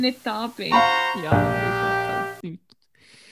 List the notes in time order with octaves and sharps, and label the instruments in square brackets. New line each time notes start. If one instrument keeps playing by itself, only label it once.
[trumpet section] F#4 C5 A#5 [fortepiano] F5 B5 C#6
[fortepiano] A#1 [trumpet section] G4